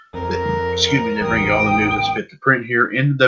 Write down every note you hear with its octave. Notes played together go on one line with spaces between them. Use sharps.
F2 A#4
A1 E2 G#2 G5 D#6